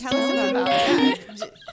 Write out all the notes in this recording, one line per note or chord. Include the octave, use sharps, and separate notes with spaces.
C4 C#5
B4
G4 C#5 F5
D4 F4
C4 A#4